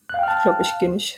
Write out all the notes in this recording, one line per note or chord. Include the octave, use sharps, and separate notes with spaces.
F5 G5 A5 F6 F#6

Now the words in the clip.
Ich glaube, ich gehe nicht